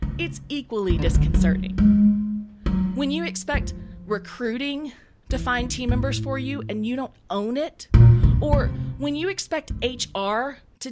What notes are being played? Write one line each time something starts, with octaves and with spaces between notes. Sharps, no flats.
C#3
D#3
D3
C#3
D3
F#3
G#3
F#3
F3
E3
D3
A2
A#2
C#3
C3
D3